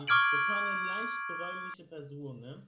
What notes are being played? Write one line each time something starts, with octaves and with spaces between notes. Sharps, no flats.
C#6 D6 F6 G#6 D7 F#7